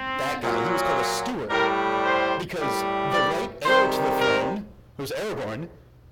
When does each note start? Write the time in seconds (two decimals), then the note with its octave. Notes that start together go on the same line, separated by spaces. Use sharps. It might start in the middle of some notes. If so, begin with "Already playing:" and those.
Already playing: C4
0.42 A#2 F#3
1.50 A2 G3 A#4
2.04 C5
2.57 A2 G3
3.12 D5
3.65 C3 D#3 G3 C5
4.19 A#4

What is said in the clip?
that guy, he was called a steward because the right heir to the throne, who was Aragorn,